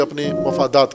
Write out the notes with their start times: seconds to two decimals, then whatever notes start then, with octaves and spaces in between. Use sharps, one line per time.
0.24 F#2 D3 F3 D#5
0.48 C5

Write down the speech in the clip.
اپنے مفادات